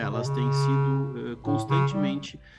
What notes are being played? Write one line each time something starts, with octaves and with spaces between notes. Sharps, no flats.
C#3
B2
C#3
A2
C#3
G3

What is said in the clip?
elas têm sido é, constantemente